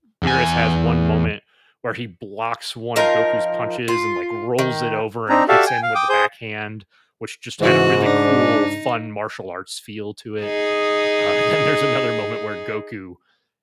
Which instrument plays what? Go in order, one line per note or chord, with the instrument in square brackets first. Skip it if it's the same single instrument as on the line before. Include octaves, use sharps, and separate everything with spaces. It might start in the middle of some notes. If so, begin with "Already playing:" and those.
[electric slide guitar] E2 G#5
[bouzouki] F3 D#4 A#4 F5
F4
D#3
[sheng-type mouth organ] C4 D4 D#4 A#5
F#4 G4 A4 D5 E5 F5
G5 G#5
F5
G5 D6 D#6
G#4 C5 D#6 G6
[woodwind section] G#2 [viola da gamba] C#3 F#4 [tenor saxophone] E3
[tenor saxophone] D4 [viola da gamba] D#4
[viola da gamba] D#4 G#4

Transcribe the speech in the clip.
Beerus has one moment where he blocks one of Goku's punches and like rolls it over and hits him with the backhand which just had a really cool, fun martial arts feel to it. Uh, then there's another moment where Goku